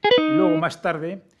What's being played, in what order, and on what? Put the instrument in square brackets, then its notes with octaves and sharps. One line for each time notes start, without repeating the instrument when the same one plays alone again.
[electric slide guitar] G#4
B4
D#4